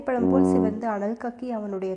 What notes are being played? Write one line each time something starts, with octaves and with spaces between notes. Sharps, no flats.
F#2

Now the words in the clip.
பழம் போல் சிவந்து அனல் கக்கி அவனுடைய